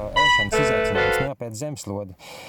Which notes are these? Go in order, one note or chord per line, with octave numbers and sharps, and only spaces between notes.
B5
A3 B4
F#4 A4 B4 C5 F5